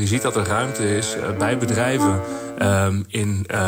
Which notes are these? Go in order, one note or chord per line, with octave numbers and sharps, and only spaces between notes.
A2
A#2 D4
C4
B3
C4
D4
C#4
B3